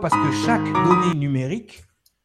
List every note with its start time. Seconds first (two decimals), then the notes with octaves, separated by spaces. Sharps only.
0.12 G#2 B5 D#6
0.43 D#3
0.75 F#3 A#5 D6
0.91 B5 D#6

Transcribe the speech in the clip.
Parce que chaque donnée numérique